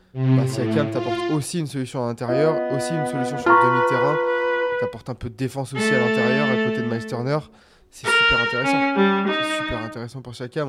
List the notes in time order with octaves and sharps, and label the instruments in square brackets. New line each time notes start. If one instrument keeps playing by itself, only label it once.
[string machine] C3
A2
F4
[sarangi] B3 [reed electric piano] F4 D#5
[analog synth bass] F4 [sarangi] B4 [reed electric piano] A5 A#5 [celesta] C#6 F6
[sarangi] B4
[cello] A3 A4
[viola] A#4
C#4
G3
D#4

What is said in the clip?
bah, Siakam t'apporte aussi une solution à l'intérieur, aussi une solution sur demi-terrain. T'apportes un peu de défense aussi à l'intérieur, à côté de Miles Turner. C'est super intéressant. C'est super intéressant pour Siakam.